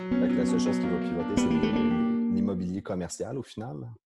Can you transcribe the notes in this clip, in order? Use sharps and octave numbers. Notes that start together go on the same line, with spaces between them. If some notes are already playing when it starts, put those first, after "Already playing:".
Already playing: F#3
B3 C#4
F#3
B2
F#3
A#3
A#3
D4
G3 B3
A#3 D4
A3
A#3 D4
G4